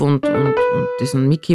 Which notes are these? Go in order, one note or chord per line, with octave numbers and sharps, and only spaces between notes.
D4
A4
A4
B4